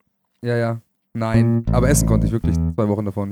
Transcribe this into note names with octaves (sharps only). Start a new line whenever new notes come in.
A#2
A1
E2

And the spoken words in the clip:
Ja, ja. Nein. Aber essen konnte ich wirklich zwei Wochen davon.